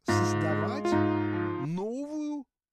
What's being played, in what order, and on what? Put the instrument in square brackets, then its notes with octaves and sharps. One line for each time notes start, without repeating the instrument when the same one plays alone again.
[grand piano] G#2 [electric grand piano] F4
[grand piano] G#3
[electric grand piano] F4
[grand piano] G#2 [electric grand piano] D#4
[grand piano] F3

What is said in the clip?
создавать новую